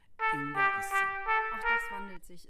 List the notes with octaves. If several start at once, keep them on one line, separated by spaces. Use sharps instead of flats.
A4
G4
G4
A4
A#4